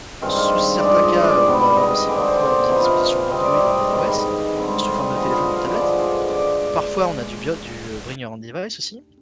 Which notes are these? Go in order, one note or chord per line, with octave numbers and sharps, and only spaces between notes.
G2 D#3 G#3 C4 F5
F5
D5
G2 F3 G#3 D#5
D#5
D5
D5
G#2 G3 B3
F5
D#5
D3 G#3 C4 D5
C5
D5
C3 F3 B3 D#5
F5
F5
C3 G3 C4 D#5
D5
D#5
G#2 D#3 G#3 B3 D#5
F5
D#5
D3 G3 C4
F5
D#5
D3 F3 G#3 B3 D#5
F5
D#5
F5
D5
D3 F3 G#3
D5